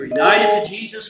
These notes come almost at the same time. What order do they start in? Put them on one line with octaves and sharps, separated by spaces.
D#5 A4 G#5 G#4